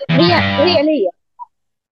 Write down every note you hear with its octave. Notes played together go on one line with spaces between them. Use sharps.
E2
F3
G#2
G2